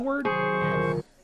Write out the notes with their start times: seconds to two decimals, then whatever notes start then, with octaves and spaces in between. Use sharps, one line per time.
0.25 C3 D#3 F#3 G#4 C5 C#6
0.61 D#1 D2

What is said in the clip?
Word? Yes.